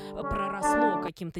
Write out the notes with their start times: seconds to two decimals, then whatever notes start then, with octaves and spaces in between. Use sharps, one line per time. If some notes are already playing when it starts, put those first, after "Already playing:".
Already playing: D3 G3
0.20 C#4
0.61 D3 F#3 A3 D4